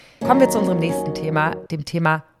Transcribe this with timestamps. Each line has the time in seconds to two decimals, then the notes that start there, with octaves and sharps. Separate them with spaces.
0.21 D#2 D#3 F#3 C#4
0.55 C4
0.89 C#4